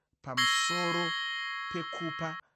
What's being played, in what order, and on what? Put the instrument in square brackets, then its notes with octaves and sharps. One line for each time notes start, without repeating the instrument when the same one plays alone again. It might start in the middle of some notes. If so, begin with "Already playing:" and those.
[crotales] C#6 E6 G#6 A#6 C7 G7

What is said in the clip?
Pamusoro pekupa